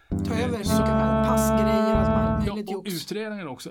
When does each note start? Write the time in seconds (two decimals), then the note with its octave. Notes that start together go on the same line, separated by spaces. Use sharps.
0.12 E2 G2
0.66 F2 C#3 A3
0.80 C#2
1.95 A#1 D#2 G#2